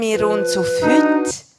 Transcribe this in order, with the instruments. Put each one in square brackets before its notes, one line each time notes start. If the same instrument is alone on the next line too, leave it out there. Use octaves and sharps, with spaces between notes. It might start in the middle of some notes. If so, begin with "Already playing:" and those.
[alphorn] F3 [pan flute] B4
[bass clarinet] D4 [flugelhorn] D#4 [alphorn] F#4